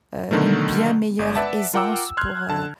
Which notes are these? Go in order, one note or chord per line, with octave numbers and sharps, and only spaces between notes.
B2 D3 D#3 F#3 A3
G1 G#3 D5
B4 D5 E5 F#5 A5
F4 A#4 F#5 G5 D6 E6
C6 F6 F#6 G#6
D3 A5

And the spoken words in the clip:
une bien meilleure aisance pour,